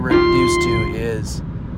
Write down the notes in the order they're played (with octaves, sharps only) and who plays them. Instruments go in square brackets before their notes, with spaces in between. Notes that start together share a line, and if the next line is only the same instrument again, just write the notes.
[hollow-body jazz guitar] D#4 F4 G4 [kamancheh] C6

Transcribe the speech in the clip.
reduced to is,